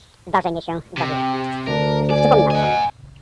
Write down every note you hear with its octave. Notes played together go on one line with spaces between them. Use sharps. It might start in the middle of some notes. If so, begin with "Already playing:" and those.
C3 G4
G4
D2 D4 A#4
D5 G#5
D#5 F#5 G#5